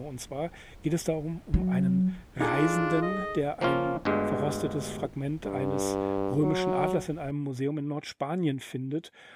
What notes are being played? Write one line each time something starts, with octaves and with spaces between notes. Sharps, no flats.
F#3
D4 D#4 F4 G#4 A4
D#5
F3 A#3 C#4 F4
G1 D2 G2 G#3
G2
F#3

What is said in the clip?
Und zwar geht es darum, um einen Reisenden, der ein verrostetes Fragment eines römischen Adlers in einem Museum in Nordspanien findet.